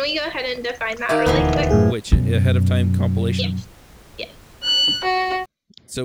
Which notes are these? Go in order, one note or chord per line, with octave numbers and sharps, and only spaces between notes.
D#3 G4 E5 F5
D#1 D2 E3 F3 B3
F#2 A2 G#4
F#2 B2
F#6
F#4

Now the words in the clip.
we go ahead and define that really quick? Which ahead of time compilation? Yes. yes. So